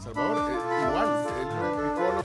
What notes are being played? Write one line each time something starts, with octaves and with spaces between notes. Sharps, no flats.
D4 B5
D6
F4 A4 D6
B5
E5
D4 D5
F4 A4
D4 B4
A4
F4 A4 B4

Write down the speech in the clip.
Salvador, eh, igual, él nos explicó lo